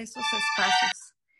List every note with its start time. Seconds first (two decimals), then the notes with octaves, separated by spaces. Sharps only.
0.14 A5 D6
0.54 F#5 A#5 G6 B6